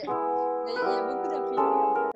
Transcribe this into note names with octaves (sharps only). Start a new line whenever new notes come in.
G#3 B3 E4
B4
G3 B3 E4 A#4
G#3 C#4 E4 A4
A#4